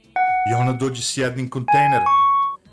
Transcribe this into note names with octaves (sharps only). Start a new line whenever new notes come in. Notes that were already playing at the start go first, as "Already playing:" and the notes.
F#5
G#5
C#6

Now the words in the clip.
I ona dođe s jednim kontejnerom.